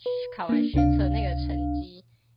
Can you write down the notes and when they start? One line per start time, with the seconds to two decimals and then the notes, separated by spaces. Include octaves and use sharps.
0.06 B4
0.49 A#3 D4
0.74 C#2 C3 D4 F5